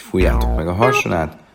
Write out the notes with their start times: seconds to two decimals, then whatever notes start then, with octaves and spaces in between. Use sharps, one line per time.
0.21 A#1
0.82 G#4